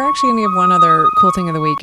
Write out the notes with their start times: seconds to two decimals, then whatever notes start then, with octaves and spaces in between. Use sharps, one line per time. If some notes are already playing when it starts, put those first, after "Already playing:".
Already playing: C#6
0.34 C#6
0.45 D#6
1.27 C#6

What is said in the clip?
actually going to give one other cool thing of the week